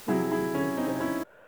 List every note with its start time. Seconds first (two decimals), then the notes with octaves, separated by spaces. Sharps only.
0.08 C3 F#3 E4 G#4
0.32 E4 G#4
0.55 C#4
0.77 C4 D#4
1.00 C#4 E4